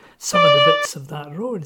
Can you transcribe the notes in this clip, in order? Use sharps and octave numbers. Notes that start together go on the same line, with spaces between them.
D5